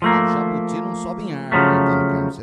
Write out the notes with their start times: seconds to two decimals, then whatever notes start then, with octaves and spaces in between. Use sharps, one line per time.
0.02 F3 A3 A#3
1.52 C#3 F3 F#3 A3